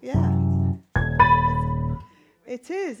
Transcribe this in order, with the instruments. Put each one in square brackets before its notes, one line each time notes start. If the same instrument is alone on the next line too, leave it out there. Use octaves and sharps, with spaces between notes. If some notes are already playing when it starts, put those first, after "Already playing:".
[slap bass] F#2 C3 E3
[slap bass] D#1 [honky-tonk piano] G#6
[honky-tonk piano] B5 A6 D#7